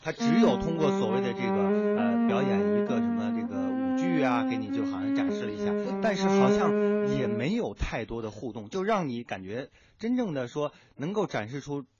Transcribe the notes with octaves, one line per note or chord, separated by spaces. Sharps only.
A#3
G3
G3
G3
G3
G#3
A#3
G3
G#3
A#3
C4
C#4
C#4
G#3
G#3
G3
G3
G#3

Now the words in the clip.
它只有通过。所谓的这个呃表演一个什么这个舞剧啊，给你就好像展示了一下，但是好像也没有太多的互动，就让你感觉真正的说能够展示出。